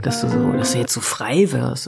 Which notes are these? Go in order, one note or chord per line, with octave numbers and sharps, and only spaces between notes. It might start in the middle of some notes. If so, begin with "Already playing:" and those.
A#3
B3
C4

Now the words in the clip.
dass du so, dass du jetzt so frei wirst.